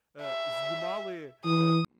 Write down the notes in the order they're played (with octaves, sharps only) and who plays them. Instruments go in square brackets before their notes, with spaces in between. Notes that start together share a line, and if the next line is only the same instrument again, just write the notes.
[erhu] E5
[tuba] E3 [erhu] D#6